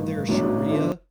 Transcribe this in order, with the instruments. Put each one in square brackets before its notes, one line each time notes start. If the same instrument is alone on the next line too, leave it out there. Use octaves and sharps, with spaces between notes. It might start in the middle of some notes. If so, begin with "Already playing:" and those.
Already playing: [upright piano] A1 G2 D#3
B1 A2 F#3 B3 D4
D3 F3 A3 D4